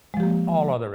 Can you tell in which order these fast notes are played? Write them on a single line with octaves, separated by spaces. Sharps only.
G#3 F3 G4 A#3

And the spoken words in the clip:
All other